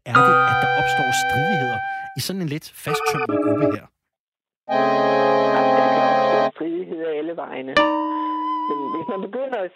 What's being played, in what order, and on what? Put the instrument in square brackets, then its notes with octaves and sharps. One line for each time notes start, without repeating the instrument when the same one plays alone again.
[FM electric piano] C3 B4 F#5 [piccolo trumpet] G5 [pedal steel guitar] D#6 F6
[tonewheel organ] A4 F#5 D6 D#6
D4 D#4 G#4 D5 E5
[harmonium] C#3 A3 C4 D#5 G5 G#5
[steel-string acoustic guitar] D#4 A#5 [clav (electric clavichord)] D5 [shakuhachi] B5